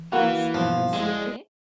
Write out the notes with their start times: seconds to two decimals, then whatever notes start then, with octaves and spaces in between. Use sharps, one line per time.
0.12 E3 A#3 F#4 F5 F#5
0.54 G2 B2 F3 F4
0.93 G#3 E4 D5